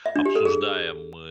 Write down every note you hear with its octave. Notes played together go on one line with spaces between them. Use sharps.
E5
D4
G4
A4
G#4